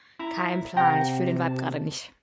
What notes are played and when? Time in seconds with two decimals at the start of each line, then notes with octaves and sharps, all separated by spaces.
0.19 E4 E5 A#5
0.77 C3 F#5 G5 A#5
1.40 A5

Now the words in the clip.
Kein Plan. Ich fühle den Vibe gerade nicht.